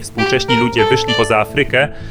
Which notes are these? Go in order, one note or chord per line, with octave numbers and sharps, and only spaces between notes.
G4
A#4
A4
D5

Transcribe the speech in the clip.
współcześni ludzie wyszli poza Afrykę,